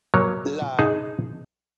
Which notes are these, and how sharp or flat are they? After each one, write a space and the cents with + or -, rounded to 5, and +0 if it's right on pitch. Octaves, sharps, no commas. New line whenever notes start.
F#3 +0 A#3 +10 C#5 +0
D#4 +0 G#4 +0 A5 +0